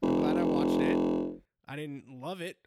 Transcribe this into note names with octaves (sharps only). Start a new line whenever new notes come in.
F1